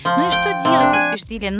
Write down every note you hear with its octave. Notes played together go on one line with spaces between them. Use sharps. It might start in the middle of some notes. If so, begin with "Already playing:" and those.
F3
G5
C3
D4
G#5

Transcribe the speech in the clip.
Ну и что делать, вот пишет Елена.